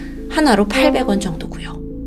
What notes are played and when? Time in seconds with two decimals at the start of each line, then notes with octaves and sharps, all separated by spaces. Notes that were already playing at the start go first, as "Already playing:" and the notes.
0.75 C4